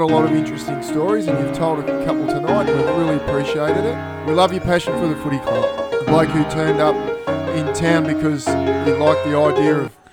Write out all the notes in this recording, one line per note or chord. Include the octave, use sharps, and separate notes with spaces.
C2 A#2 D#4
F4
D#4
F4
D#4
D#4
C2 C3 D#3 C#4
C#4
D#4
F4
D#2 C#3 G#4
A#4
A#4
C5
C#5
C5
A#4
F#2 D#3 G#4
A#4
D#2 C#3 C5
C#5
C5
C#5
C#5
A#4
C#2 C3 D#3
G#4
G#4
A#4
F#2 D#3 C#5
C5
G#4
D#4
C#4
D#4
F#2 C#3 F4
G#4
A#4
C5
F#4
G#4
D#3 A#4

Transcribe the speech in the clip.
a lot of interesting stories, and you've told a couple tonight, and we've really appreciated it. We love your passion for the footy club. A bloke who turned up in town because he liked the idea of